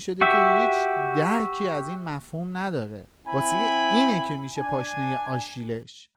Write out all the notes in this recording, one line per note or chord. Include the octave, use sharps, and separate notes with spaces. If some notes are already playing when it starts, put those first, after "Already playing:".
F#4 G4 E5
C4 E4 G#5 B5
D4 G#5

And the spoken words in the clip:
شده که هیچ درکی از این مفهوم نداره. واسه اینه که میشه پاشنه آشیلش.